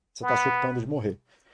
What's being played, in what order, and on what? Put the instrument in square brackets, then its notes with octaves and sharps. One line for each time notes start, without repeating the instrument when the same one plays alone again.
[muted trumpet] B3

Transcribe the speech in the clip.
Você está se ocupando de morrer